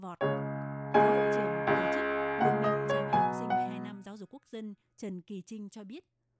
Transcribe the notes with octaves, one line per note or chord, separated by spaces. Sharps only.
C#2 C#3 G#3 C#5
C#2 C#3 G#3 G#5
C#2 C#3 G#3
C#2 C#3 G#3 F#5
D#5
C#5
B2 F#3 B3 G#5
F#5